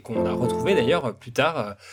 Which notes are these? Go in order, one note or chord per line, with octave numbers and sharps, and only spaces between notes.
F2 F3 A3 C5
A4
A4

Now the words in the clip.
qu'on a retrouvé d'ailleurs plus tard,